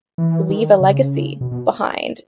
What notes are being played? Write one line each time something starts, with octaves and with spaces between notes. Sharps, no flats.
E3
D#3
C#3
B2
B2